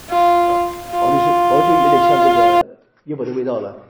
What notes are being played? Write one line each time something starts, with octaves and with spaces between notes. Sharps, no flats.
F4
F4